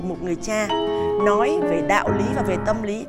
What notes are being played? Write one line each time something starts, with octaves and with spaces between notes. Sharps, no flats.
E4 G#4 A#5 F#7
C#6
D4 D5
C2 G#2 G#3